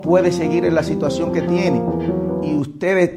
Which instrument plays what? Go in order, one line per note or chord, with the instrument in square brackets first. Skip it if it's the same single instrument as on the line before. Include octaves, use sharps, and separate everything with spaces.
[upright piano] F2
F3
A#3
E2
G3
C4
F2
F3
A#3
E2
F#3
B3